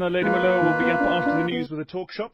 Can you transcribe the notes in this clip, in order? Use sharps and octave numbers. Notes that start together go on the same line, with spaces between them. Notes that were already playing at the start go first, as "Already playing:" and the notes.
G#3 A#3 F4 B4
F#3
D#3
B3
D4
D4
B3